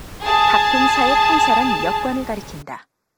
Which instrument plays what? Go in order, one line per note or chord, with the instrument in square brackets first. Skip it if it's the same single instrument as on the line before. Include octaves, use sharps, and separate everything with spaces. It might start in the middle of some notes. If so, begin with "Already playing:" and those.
[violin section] G#4 A5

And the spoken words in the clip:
박통사의 통사란 역관을 가리킨다.